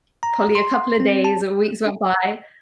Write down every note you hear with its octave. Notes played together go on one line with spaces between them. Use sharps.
A#5
C6
C4
A5